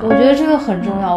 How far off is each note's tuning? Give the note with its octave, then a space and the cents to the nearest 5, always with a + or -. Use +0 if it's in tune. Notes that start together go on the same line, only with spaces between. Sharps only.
C#4 +0 C#5 +0 F5 +0